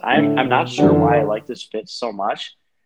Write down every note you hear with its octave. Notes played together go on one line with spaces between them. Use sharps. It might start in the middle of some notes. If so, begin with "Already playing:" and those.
A2 D3 A3 E4
B2
F#2 D3 E3 D4 F#4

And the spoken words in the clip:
I'm I'm not sure why I like this fit so much.